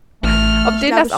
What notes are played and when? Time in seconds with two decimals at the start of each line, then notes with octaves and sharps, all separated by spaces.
0.23 A1 A3 F6